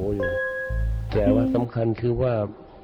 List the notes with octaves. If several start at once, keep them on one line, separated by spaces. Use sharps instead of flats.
C5 G#6
A1
C4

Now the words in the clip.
อยู่แต่ว่าสำคัญคือว่า